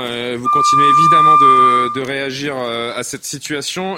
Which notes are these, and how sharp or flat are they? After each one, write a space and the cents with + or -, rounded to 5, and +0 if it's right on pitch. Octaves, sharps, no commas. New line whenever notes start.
D6 +25